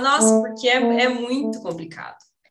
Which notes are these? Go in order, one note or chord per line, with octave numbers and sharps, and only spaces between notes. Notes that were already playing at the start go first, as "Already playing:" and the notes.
A3
A#3
A3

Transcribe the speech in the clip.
Nossa, porque é, é muito complicado.